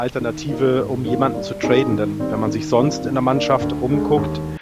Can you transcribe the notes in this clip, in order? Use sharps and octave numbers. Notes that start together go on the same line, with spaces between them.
D#3
A#3 D#4
G#2
D#3 A#3 F4
G3
C4 D#4 G#4
D#3
G3 C4
D#3
G3 C4 F4 A#4
D#3
A#3 D4
D2
D3 G#3
D#2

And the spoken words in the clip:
Alternative, um jemanden zu traden. Denn wenn man sich sonst in der Mannschaft rumguckt,